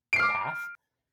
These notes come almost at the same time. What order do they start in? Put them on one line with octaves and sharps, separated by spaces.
D7 C7 F6 D6